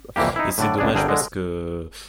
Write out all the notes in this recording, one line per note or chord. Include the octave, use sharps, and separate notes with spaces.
C2 F2 E3 A#3 G4
D#4 E4
A2 D3 D5
C#2 D4 G#4
G1 D3 G#4 A#4 G5
D3 G#3